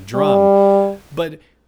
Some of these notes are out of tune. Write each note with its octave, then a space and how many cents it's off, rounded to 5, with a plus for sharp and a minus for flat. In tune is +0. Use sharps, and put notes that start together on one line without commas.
G3 +15